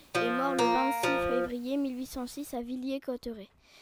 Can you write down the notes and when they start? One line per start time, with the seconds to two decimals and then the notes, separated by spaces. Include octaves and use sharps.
0.15 F3
0.59 A#3
1.03 F3